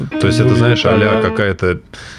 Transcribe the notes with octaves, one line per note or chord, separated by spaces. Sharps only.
D#4
A3